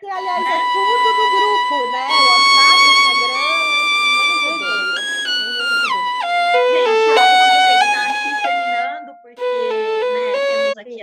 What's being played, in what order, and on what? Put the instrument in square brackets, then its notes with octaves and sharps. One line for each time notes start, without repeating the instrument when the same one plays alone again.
[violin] B5
C#6
D6
F6
G#6
F#6
F6
B5
F5
B4
A4
F#5
G#5
G#5
F5
B4
A4
B4
C#5